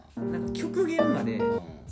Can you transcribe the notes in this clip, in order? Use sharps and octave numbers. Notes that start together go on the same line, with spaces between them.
A#2 G3
A#2 G#3 D5
A#4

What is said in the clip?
なんか極限までうん。